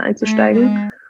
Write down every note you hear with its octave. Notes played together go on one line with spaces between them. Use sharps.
A3
G#3